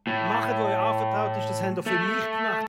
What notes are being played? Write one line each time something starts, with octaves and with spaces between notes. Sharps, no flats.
A2
A3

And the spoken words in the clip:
macht, wo euch anvertraut ist, das habt ihr für mich gemacht.